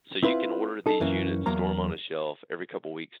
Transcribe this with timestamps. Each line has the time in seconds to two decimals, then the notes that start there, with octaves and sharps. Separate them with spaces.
0.23 C4 E4 F4 B4
0.86 D#4 A4
1.00 F#2 E3 A#3 C#4
1.46 E2 F#3 A#3 A#5